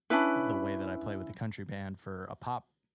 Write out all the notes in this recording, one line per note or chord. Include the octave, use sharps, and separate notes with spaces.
C#4 D4 E4 B4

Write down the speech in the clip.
the way that i play with the country band for a pop